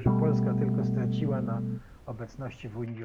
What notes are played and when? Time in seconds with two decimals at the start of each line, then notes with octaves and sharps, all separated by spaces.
0.06 B2 G3 A3